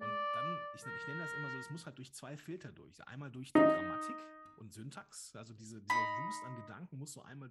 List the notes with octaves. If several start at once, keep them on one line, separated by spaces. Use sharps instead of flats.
D5
A#4
D#4
D#4 B5